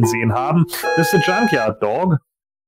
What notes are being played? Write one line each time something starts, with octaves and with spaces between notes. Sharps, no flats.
F4 A5
A#4 B4 G#5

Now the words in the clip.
sehen haben. Das ist der Junkyard Dog.